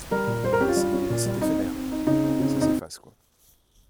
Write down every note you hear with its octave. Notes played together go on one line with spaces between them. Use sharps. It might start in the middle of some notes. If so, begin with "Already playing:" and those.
G3 A#4
A#2
G3 C5
A#4
C#4 G4
F4
G3
C#4
A#2
G3
C4 D#4
D#4
C4
D#4
C#3 D#4
C4
C#3
C4
D#4